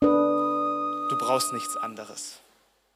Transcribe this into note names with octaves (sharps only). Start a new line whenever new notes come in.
D4 B4 D#6